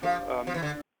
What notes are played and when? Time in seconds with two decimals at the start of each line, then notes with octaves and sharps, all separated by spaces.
0.02 F3 D4 G4 A#4 F5
0.47 F3
0.54 E3
0.63 D3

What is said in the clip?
ähm,